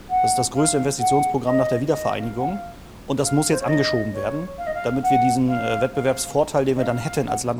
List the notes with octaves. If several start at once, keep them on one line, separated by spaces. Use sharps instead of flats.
F#5
F5
F#5
D#5
D#5
F5
F#5
F5
F5
C5
C#5
D#5
C#5
F5
D#5
F5
F#5
F5
F5
D#5
F5
F#5